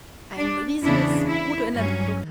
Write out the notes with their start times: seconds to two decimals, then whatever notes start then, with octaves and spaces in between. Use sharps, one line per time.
0.37 D4
0.82 E2 C#3 E3 B3 D4 E4
1.27 E4
1.72 G2 F#3 C#4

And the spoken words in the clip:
ein riesiges Bruttoinlandsprodukt mhm.